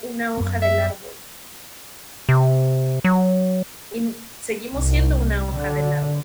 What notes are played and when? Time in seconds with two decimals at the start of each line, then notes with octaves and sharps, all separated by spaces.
0.37 F#2 B3
0.62 E5
2.29 C3
3.05 F#3
4.73 C2
5.51 D3